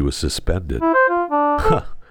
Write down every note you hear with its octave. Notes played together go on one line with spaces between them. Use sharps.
E4
C5
F4
D4
A4